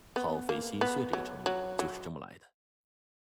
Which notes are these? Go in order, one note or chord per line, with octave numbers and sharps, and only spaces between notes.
B3
A#3
B3
F#3
F#3
F#3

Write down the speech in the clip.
耗费心血这个成语就是这么来的。